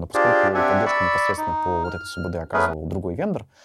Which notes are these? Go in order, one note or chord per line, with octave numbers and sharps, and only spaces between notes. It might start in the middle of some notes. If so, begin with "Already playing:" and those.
D4 F4 G4 G#4 C5 D5
C4 D4 G4 E5 F#5 G#5
D5 B5 C#6 E6
D#4
F6
A3 B3 C#4 G#4 A#4 B4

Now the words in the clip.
Но поскольку поддержку непосредственно по вот этой СУБД оказывал другой вендор,